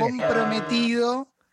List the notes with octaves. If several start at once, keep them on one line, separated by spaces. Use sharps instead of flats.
D#2 D3